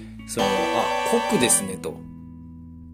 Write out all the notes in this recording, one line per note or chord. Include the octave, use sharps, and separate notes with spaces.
B3 C#5 D5 G5 A5 B5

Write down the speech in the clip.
その、あ、国ですねと。